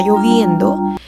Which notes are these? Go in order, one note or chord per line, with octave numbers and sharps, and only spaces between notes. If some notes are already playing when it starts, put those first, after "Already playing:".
Already playing: G3 D4 F4 G5 A#5
G3 D4 F4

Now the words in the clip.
lloviendo